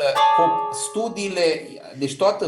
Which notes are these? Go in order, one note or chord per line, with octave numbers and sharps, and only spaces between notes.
G#4 C#5 D5 A5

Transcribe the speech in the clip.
cop- studiile, deci toată